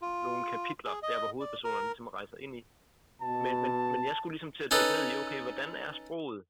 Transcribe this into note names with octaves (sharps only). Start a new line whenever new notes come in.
F4
G#4
D#5
D5
A#4
B2 A5
C#4 D#4 A4 B4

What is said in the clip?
nogle kapitler, der hvor hovedpersonerne ligesom rejser ind i men, men, men jeg skulle ligesom til at dykke ned i, okay, hvordan er sproget